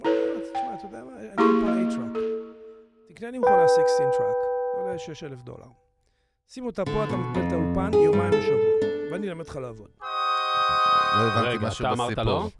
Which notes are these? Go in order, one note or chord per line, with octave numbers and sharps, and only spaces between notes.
E4 A4 B4 C#5
G5
A#3 E4 G4 G#4 C6 C#6
A#3 D#5
A4
B4 G5
D3
B2
F2
G#4
G2
A4
D4
G4 C5 D#5 F#5 C#6 D#6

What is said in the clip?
אמרתי, תשמע, אתה יודע מה, אני אולפן A-Track. תקנה לי מכונה 16 טראק, זה עולה 6,000 דולר. שים אותה פה, אתה מקבל את האולפן יומיים בשבוע. ואני אלמד אותך לעבוד. לא הבנתי רגע, משהו אתה אמרת בסיפור. לא?